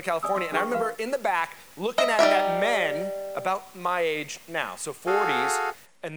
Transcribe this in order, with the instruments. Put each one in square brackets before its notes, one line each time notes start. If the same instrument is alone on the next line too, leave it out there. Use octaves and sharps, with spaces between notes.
[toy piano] D5 G#5 D#6 E6
D5 C6 E6
D4 G#4 B4 G5 C#6
F#4 A#4 B4 F5
[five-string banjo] D#5 E5
G3 D#4 G4 E5
[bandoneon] F#4 G#4 A4 F5 G#5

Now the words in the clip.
California. And I remember in the back looking at, at men about my age now, so 40s, and